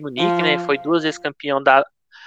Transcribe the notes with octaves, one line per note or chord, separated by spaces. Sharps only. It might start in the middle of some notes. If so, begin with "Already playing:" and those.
F3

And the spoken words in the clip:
Munique, né? Foi duas vezes campeão da